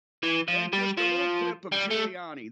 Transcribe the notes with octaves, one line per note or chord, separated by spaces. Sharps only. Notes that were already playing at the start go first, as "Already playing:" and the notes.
E3
F3
G3
F3
G3
A3